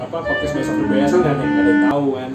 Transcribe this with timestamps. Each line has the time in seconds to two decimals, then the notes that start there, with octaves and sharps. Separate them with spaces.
0.24 D2 D5
0.43 D3
0.53 D#4
0.63 D2
0.82 G#3 D4
1.02 D2
1.12 B3
1.22 D3
1.41 D2 D4
1.61 G#3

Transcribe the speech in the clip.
apa podcast best of the best kan nggak ada yang nggak ada yang tahu kan.